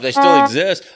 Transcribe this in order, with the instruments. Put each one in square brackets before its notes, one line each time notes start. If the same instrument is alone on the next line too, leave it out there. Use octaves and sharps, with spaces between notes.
[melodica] C#4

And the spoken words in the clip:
They still exist.